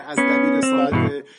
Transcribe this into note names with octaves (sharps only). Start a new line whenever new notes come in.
B3 C#4
C4
G2 B2 E3